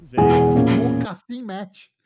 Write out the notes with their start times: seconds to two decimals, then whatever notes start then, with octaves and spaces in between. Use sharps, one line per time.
0.18 E2 B2 G#3 B3 G#4 G#5
0.55 A#2 A#3 C#4